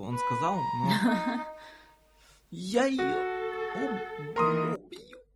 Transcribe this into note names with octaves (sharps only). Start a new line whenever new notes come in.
B4
A#5
D#4
F#4 A4
D#3 E3 A#3 A#4 C6 D#6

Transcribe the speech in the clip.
он сказал, но... Я ее уб- убью.